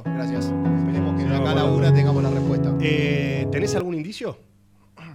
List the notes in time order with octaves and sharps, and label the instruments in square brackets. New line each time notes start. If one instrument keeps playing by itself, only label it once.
[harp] E3 C#4
F#2 B3
E3 B3
F#2
C#3
C#3 C#4
C#3 C#4
E2
E3 E4
E3
E3
G#2
B2 G#4